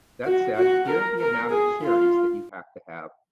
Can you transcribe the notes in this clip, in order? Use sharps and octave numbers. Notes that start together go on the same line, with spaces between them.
F#4
F#4
A#4
A#4
G#4
F4